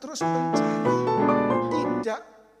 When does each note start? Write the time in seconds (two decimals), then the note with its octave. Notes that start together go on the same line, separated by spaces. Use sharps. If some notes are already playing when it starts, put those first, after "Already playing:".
0.21 E3
0.53 A3 D4
0.85 B2 B4 B5
1.07 A4 A5
1.18 G#3 B3 D4
1.28 D5 D6
1.50 A#2 C5 C6
1.71 B4 B5
1.82 F#3 B3 D4